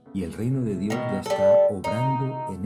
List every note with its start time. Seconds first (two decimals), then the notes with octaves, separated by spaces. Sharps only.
0.90 B2 D#3
1.26 G3 A4
1.84 D#4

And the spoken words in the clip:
y el reino de Dios ya está obrando en